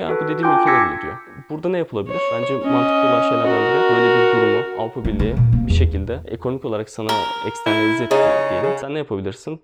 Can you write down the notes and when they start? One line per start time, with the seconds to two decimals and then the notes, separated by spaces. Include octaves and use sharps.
0.08 F#4 A4 B4
0.43 D4 F4 G5 G#5 D6 G6
0.67 D6 E6 G#6 A#6 B6 C#7
2.09 C#5
2.64 C#4 D#5
3.47 F#4 A#4
5.05 A3
5.19 D#3
5.37 A#2
5.53 A#3
5.70 E2
7.09 A#4
7.66 E4
8.11 C#3 D#4
8.63 C#3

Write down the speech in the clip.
Yani bu dediğim ülkeler ödüyor. Burada ne yapılabilir? Bence mantıklı olan şeylerden biri böyle bir durumu Avrupa Birliği bir şekilde ekonomik olarak sana eksternalize etti diyelim. Sen ne yapabilirsin?